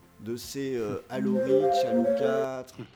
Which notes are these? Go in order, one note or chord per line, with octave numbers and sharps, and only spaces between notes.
G#3
C5
G4
F5
C5
A#3
C#5
A4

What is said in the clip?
De ces euh, Halo Reach, Halo 4,